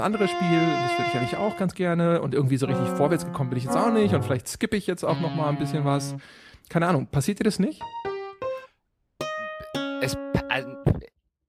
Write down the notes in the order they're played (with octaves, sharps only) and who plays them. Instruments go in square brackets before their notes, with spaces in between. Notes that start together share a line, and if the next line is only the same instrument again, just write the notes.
[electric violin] F4 F5
[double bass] F#3 C4
F3
B3 C#4
G#2 B2
[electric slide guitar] C#3
[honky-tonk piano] A#5
G4
C5
[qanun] D#5
C#4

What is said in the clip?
andere Spiel, und das würde ich nicht auch ganz gerne und irgendwie so richtig vorwärts gekommen bin ich jetzt auch nicht und vielleicht skippe ich jetzt auch noch mal ein bisschen was. Keine Ahnung, passiert dir das nicht? Es also,